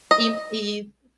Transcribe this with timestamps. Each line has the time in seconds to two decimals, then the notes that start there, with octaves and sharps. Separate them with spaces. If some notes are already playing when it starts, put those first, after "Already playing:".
0.11 D#5